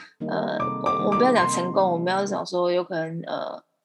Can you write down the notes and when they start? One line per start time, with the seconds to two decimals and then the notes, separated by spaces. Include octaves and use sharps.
0.20 D#3 G3 A#3 D#4
0.60 C3 D6
0.86 D6
0.98 D#3 G3 A#3 D#4
1.12 D6
1.37 C3 C6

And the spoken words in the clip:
呃，我们不要讲成功，我们要讲说有可能呃